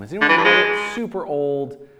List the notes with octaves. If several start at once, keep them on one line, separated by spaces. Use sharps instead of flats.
D3
E3
G2
G#3